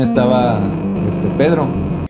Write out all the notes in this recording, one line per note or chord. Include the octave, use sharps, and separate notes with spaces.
A#3
G1 G2 D3 A3
F3
E3
G3
G1 G2 D3 F3
F3
F1 E2 D3 G3
F3